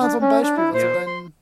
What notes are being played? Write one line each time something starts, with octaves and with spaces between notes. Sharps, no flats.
D4
C#4
D4
E4
C5
C6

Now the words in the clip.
mal so ein Beispiel, was ja. so dein.